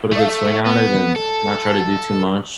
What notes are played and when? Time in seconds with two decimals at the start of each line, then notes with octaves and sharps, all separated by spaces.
0.12 A3
0.66 B3
1.16 A4